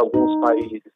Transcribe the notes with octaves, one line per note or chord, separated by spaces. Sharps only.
D#4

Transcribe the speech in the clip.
alguns países